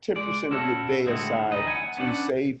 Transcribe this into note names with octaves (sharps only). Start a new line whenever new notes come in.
G#3 D5
C#4 E4 F#4 A4
A2 D3 G#3 C4 E4 F#4
D2 E3 G3 D#4 B4 D#5
F#5 G#5
B3 C#4 D4 F#5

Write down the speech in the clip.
10% of your day aside to save